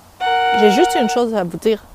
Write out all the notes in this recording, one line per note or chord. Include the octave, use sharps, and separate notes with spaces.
A#4 F#5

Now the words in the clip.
J'ai juste une chose à vous dire.